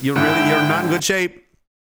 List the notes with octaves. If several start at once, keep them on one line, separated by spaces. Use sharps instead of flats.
G#2 D3 E4 G5 F#6